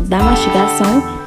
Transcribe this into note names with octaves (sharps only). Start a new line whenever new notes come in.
D3 G4 A4 E5 F#5 B5 E6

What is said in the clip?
da mastigação,